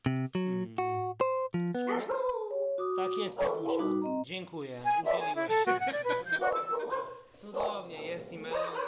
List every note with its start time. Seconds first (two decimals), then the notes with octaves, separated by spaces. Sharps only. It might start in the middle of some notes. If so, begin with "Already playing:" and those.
0.06 C3
0.35 F#3
0.78 F#4
1.21 C5
1.54 F3
1.75 B3
2.51 C#5
2.78 F#4 D6 D#6
3.40 A4
3.58 E4
3.79 G3 D#4 F#4 D6
4.02 C4 D#5 A#5
4.84 G#5
5.05 E5
5.19 G#5
5.35 E4
5.49 A4
5.65 F#4
5.79 F#5
5.91 D5
6.05 B4
6.25 G6
6.40 F#4
6.53 E6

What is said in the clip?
Mm, szkoda. Tak jest, Kubusia. Dziękuję, udzieliłaś się. Cudownie, jest e-mail.